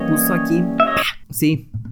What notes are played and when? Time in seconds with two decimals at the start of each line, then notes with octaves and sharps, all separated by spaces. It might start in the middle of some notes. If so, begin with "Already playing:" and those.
Already playing: E3 G3 A#3 C#4 C#5 D#5
0.80 E5
0.86 C#5 D#5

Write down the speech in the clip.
puso aquí, sí,